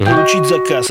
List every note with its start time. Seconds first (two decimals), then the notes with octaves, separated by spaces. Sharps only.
0.06 G5
0.11 F#4
0.17 D#5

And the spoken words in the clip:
угу. получить заказ.